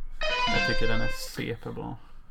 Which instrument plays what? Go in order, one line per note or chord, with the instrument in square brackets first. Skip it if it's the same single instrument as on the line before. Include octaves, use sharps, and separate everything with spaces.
[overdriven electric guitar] D#5
B4
B5
F5
C5